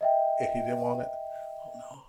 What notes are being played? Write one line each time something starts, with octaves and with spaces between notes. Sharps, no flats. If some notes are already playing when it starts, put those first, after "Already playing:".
D#5 E5 G5